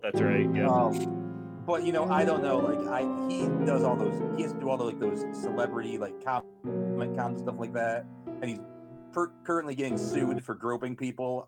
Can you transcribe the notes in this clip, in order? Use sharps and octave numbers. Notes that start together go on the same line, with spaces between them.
A2 E3 G3 G#3 C4 G4
F#3 F#4
F4
F4
F#3 F#4
G3 G4
C#4 C#5
D4 D5
C4 C5
C#3 E3 G#3 B3 B4
A#3 A#4
A#3 A#4
A#3 A#4
A3 A4
G#3 G#4
G3 G4
B2 F#3 A#3
E4
B2 G#3 B3 E4
F4